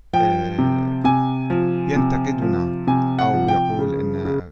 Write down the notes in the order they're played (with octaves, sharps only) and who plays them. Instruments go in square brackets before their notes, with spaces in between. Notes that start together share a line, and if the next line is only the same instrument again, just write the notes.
[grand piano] F3 G5
C3
C3 G#5
F3
C3
F3
C3 G#5
F#5
F3
G5
C#3
C#3